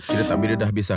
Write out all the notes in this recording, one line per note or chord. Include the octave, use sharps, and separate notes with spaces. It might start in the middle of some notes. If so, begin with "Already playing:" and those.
C2 D#4
D#4
G3 E4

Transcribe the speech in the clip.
kira takbir dia dah habis lah.